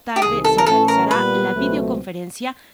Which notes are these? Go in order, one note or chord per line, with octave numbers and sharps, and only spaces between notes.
G4
C2 C3 D#3 G#4
A4
A#4
A2 E3 A3 C#4 A4
A#4
A#2 G3 B3 B4
C#2 B2 F#3 A3 C4